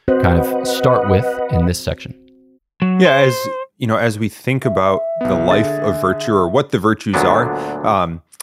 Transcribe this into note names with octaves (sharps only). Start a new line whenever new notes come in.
C4 F#4 B4 C5 D#5 F#5
F#3
C5
E5
B1 B3
D3 G#4 A6
D2 A#2 D3 F#3 B3 D4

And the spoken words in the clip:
kind of start with in this section? Yeah, as you know, as we think about the life of virtue or what the virtues are, um,